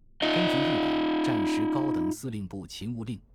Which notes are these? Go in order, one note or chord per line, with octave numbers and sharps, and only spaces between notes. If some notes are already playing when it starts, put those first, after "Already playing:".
D#4 F4 D#5